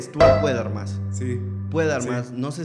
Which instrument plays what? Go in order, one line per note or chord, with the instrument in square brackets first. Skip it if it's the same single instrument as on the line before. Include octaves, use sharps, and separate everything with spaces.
[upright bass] G2 [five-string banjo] E5